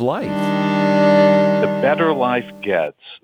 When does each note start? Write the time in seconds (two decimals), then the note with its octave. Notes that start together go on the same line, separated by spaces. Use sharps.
0.24 D#3 G3 D4